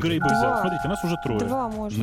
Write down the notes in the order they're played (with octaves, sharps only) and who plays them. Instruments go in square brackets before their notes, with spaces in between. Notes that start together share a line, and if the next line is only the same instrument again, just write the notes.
[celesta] F5 G5 G#5 F6 F#6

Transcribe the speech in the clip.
Грей бы взял. Смотрите, нас уже трое. Два можно.